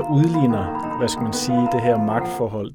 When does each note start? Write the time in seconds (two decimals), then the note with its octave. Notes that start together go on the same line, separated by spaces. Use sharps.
0.01 F4 A#5
0.17 A#3
0.34 F4 B5
0.50 D#3
0.67 A#3 A#5
0.75 B5
0.83 D#4 A#5
0.91 B5
1.00 A#3 A#5
1.17 D#3
1.33 B3
1.49 F4
1.57 B5
1.66 F4 A#5
1.82 F4
1.99 F3
2.10 A#5
2.16 F3
2.21 F#5